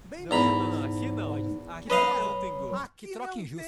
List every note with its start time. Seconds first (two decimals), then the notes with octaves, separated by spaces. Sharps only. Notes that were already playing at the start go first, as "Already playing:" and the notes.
0.31 E2 G#2 A#5 B5
1.90 F#3 B4 D#5 F5